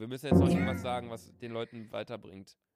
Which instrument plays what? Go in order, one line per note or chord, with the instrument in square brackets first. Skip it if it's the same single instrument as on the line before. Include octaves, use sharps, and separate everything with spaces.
[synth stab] F#2 A#2 F3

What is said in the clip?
Wir müssen jetzt noch irgendwas sagen, was den Leuten weiterbringt.